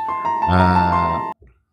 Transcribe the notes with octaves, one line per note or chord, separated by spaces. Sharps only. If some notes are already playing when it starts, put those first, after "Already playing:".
Already playing: A5
C6
A#5
A5
A#5
A5
C6
A#5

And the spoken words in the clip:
Ah,